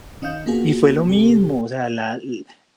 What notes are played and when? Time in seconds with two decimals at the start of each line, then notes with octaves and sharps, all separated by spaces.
0.22 D#3 C#4 D#5 F5 G6
0.46 A#3 B3 F4 F#4 G#4
1.07 C3 G4 A4